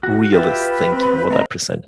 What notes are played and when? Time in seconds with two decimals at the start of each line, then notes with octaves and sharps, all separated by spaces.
0.03 F#4
0.33 F4 G4 B4 E5
0.92 C4
1.30 A3 C4 D#5 A#5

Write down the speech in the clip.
realist thinking what I present